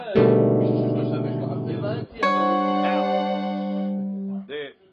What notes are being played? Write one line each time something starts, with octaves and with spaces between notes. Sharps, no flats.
G#2 B2 D3 D#3 G3 A3
G3 D4 C5 C#5 F#5